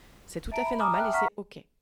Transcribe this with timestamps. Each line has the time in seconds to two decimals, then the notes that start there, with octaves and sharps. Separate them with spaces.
0.52 E5 A5 A#5 D7
0.65 B5
0.80 G#5 A#5 D6 D#6 F6
0.96 E5 G5 A5 F#6
1.13 F#5 A#5 C#6 F6 B6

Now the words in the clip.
C'est tout à fait normal et c'est OK.